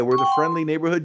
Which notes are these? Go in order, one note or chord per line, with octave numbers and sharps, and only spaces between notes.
C#6
G5
F#5
C6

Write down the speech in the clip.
we're the friendly neighborhood